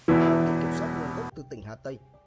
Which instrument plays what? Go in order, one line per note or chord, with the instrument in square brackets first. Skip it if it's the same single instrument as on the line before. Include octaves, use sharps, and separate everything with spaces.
[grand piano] E1 E2 B2 [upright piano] E3 E4